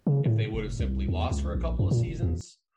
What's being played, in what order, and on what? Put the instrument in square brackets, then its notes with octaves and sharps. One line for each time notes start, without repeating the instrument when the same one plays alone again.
[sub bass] C#3
A2
F1
C2
E2
C#2
A#1
F#2
A#2
F1
E2